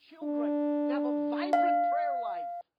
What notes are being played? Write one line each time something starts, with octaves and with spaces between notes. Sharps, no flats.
D4
F5